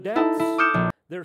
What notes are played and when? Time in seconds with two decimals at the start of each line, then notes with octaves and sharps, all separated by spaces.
0.16 D#4 E4 A4
0.39 E4
0.58 D6 D#6 F6 G6 C#7 E7
0.74 A#1